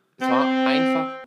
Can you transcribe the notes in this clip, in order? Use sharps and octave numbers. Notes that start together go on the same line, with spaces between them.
C4